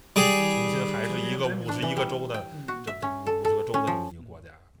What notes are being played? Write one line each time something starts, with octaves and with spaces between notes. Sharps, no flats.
G3 G#4
D4
E3
G3
G5
F#4
E5
C#4
A4
A4
C#4
F3